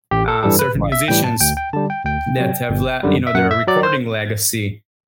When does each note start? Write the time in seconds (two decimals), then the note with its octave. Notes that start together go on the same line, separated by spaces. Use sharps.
0.11 A1 G4
0.28 A4
0.43 G2 E3 G3 A4
0.59 B4
0.75 A1
0.92 E5
1.08 A2 E3 G3 G5
1.24 A5
1.41 D2 G5
1.57 G5
1.73 D3 G3 A5
1.90 G5
2.05 D2 G5
2.38 C3 F#3
2.70 G1
3.03 F#2 D3 G3
3.27 E5
3.35 F#2 F#5
3.51 E5
3.67 F#3 D5
3.83 C5